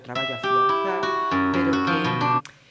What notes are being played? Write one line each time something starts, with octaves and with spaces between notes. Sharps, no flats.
E5
G4
E4
F#4
F#2
F#2
F#4
F3
B2
D4